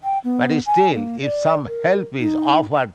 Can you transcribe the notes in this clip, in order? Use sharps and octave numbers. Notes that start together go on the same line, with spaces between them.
G5
B3
G#5
A#3
D5
A#4
D#4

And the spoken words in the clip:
But still, if some help is offered